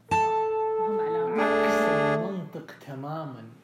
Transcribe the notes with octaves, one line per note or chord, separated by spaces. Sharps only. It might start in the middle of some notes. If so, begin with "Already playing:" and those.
A4 A5
A3 D4 G#4